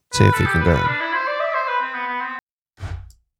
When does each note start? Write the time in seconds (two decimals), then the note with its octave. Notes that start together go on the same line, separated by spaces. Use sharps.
0.13 B4
0.33 A4
0.46 G4
0.60 B4
0.67 A4
0.73 B4
0.86 D4
1.00 E4
1.13 C5
1.27 D5
1.40 E5
1.53 C5
1.67 B4
1.81 C4
1.94 B3
2.07 B3
2.21 C4